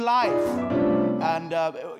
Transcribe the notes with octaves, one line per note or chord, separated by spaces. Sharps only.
D#4 F4 G#4 D5 D#6
F#2 B3
E5 D6
C3 G3 A3 C#4 D4 F4
G#5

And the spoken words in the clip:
life. And, uh,